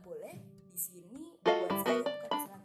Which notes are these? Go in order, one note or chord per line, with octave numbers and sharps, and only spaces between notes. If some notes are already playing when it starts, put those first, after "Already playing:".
F4 F#4 A4 D#5 F5
G3 E4
B3 F#4 A#4 E5
D5
D4 B5